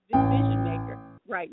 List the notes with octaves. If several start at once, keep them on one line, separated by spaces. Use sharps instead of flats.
A1 G5